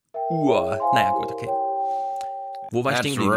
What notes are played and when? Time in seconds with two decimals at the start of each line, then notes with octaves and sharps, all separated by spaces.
0.14 A#4 E5 G5
0.47 E4 G#4 C#5 E5
0.80 C5 F5 G#5 C6
1.13 E4 G4 A#4
1.46 C#5 G5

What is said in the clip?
Ur. Naja, gut, okay. Wo war ich stehen geblieben?